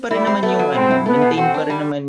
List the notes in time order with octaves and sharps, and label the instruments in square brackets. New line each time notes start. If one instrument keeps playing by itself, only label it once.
[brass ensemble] G3 [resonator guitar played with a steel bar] E4
[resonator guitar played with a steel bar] C4
[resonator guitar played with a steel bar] A3 [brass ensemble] B3
[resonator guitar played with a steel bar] F#3
[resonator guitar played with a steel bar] B2 [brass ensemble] C4
[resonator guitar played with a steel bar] E4
[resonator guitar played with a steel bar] A3 [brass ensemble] B3
[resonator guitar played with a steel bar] B2
[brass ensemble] C4 [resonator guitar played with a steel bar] F#4
[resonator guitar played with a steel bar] D4
G3